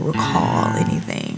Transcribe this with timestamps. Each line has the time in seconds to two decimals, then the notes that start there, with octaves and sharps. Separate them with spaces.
0.14 A2
0.24 C#3
0.33 F#2
0.43 A#2
0.52 A2